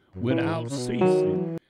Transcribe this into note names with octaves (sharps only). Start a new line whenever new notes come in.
F#2
G#2
A#2 E3
G#2
A#2
C#3
B2
D#3 F#3
E3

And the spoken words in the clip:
without ceasing.